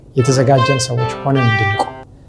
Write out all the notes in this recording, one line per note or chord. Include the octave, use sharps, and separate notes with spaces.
A2 F3 A4
C5
C3 G3 A4
G4
C3